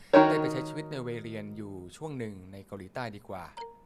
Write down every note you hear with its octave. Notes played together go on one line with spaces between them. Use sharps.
D#3 D#4 F#4 A#4 C#5